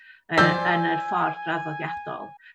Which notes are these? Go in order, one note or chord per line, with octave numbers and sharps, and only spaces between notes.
F3 C5 D5 G#5 E6 G6 B6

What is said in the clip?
uh, yn yr ffordd draddodiadol